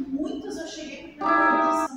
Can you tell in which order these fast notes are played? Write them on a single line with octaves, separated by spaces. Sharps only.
G4 D#4 E5 E4